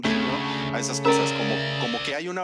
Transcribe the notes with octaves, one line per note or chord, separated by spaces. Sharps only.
D2 C#3 A3
C#4 A#4 D5 E5 A#5